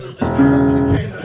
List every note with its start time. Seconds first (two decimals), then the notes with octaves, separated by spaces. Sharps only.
0.21 E1
0.38 C#3